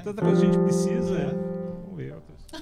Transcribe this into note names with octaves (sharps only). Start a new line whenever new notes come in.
F3 G3